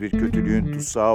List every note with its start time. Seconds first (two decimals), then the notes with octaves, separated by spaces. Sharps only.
0.13 F1 A3
0.23 A#3
0.30 F1 F3 A3
0.46 F1
0.63 D3